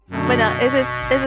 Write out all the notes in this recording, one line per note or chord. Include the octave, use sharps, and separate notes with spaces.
F#2 B2 D3 A3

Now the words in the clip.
Bueno, ese es, ese